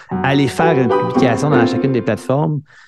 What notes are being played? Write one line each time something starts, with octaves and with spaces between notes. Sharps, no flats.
F#2
F#4 A4 B4 G5
G4 B4 G5 B5 D#6
A#1 C4 G4 C#6
B3 C4 F4 A4 A#4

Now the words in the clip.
aller faire une publication dans chacune des plateformes